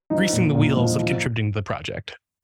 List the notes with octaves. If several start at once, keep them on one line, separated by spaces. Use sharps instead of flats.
F3 D#4
A#2
A#2
F3
F3